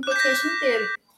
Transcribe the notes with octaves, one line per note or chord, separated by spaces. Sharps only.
D6 F#6 G6 A#6 B6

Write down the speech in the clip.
o podcast inteiro.